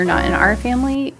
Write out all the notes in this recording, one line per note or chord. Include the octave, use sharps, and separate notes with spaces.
E4
C2 C3 E3 G#3 C#4 F4